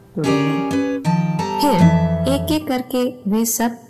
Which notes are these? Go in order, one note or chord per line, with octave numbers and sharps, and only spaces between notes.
C#4 G4 G#4 A#4 C#5 D5
C#4 B4
D#3 F3 G5 A5
G3 B3 A4 A5 A#5
F2 E3 A4 E5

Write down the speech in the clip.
തുടങ്ങി फिर एक एक करके वे सब